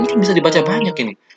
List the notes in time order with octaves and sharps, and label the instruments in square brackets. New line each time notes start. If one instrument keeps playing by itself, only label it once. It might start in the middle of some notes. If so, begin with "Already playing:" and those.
Already playing: [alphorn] E3 [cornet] G#4
[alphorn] D#3 [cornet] A#4